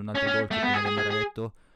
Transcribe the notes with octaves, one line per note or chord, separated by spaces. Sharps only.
C#4
C#4
A3
B3
G#4
G#4
G#4
G#4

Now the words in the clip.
un altro dolce prima di andare a letto